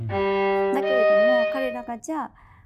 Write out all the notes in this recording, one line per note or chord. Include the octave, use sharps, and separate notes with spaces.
G3
D#5